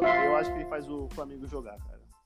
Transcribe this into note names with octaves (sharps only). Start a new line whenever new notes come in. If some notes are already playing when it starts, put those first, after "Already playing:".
F4 E5 C6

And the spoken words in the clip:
eu acho que ele faz o Flamengo jogar, cara.